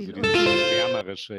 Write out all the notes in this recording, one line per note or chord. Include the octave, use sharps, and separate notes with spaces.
A4
F4
C5